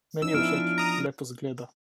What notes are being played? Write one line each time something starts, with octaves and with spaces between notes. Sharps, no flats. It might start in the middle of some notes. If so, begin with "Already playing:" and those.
C#4 D#4 E6
F3 B3 D4 E4 F6 D7
A#5 D#6